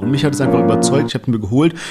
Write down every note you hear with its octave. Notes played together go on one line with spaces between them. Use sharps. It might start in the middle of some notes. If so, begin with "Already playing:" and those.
G2
F3 A#3 C#4 F4
A#2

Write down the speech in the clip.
Und mich hat es einfach überzeugt, ich habe ihn mir geholt